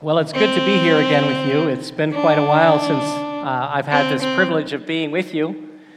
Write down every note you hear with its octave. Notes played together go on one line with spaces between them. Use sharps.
C4
D4
C4
C4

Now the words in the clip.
Well, it's good to be here again with you. It's been quite a while since uh, I've had this privilege of being with you.